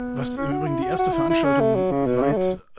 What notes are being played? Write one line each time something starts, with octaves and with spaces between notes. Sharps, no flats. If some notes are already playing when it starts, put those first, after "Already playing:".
Already playing: B3
C#4
F#4
E4
F#4
F#4
E4
E4
C#4
A3
F#3
C#3
B2
C#3
A3
F#3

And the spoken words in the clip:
was im Übrigen die erste Veranstaltung seit